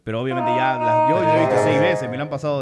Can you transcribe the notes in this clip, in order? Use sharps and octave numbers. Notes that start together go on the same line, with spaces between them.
F4
D#4
D#4
D#4
C3
G#2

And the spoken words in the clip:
Pero obviamente ya las, yo Pero lo he visto seis veces, me lo han pasado